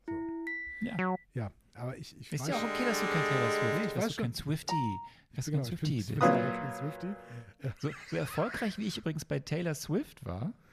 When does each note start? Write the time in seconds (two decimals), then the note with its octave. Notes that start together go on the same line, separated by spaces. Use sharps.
0.08 E4
0.47 B6
0.99 F#3
2.51 D3 G3 G#3
4.69 A#5
6.21 A#2 F#3 F4 B4 D#6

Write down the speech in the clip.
So. Ja. Ja, aber ich, ich Ist weiß ja auch okay, dass du kein Taylor Swift, Nee, ich dass weiß du kein schon. Swifty, dass du Genau, kein ich bin, Swifty ich bin bist. leider kein Swifty. So, so erfolgreich wie ich übrigens bei Taylor Swift war,